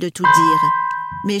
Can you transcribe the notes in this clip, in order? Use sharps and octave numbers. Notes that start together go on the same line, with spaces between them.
B5 C6 G6